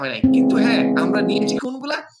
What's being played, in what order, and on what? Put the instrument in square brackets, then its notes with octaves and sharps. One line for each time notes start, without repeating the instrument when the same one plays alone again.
[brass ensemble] C#3 E3 G#3 B3 [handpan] C4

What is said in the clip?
হয় নাই। কিন্তু হ্যাঁ, আমরা নিয়েছি কোনগুলা?